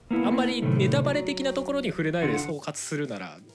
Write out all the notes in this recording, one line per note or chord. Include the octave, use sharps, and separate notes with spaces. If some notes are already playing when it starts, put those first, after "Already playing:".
A#3 B3 E4
A2 C3 D#3 A3
F#3
D3 F4 F#5